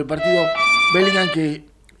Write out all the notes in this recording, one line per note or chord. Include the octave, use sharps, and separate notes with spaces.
E5
D6
D5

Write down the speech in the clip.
del partido. Bellingham que